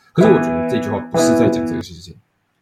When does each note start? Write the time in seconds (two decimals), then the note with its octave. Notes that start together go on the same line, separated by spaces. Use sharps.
0.21 E3 B3 E4
1.14 E3 B3 E4